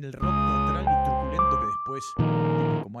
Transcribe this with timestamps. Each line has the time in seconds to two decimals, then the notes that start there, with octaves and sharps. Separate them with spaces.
0.22 C#2 D#6
0.87 C5 G5
1.39 D6
2.19 A#2 D#3 F3 A#4